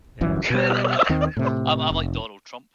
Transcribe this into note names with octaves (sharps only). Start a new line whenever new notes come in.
D1 G1 F#2 E3
B2 G3
D#2 D#3 C4
A2 C3
F1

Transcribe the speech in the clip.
Yeah. I'm, I'm like Donald Trump.